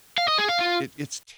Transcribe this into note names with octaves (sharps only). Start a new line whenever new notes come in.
F5
D#5
G#4
F5
F4